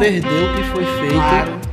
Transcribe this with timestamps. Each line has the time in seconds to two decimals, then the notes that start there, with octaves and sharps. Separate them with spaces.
0.23 C4
0.80 C4
1.09 C4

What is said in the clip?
perder o que foi feito claro.